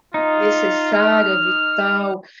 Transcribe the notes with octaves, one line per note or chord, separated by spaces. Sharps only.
D#4 F4
F6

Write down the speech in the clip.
necessária, vital,